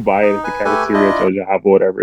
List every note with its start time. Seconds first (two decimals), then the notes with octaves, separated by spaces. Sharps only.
0.22 D#4
0.44 B4 G#5
0.65 A3 G4 A4 B4 G#5
0.94 D4 E4 F4 D#5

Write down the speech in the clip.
buy it at the cafeteria at your job or whatever.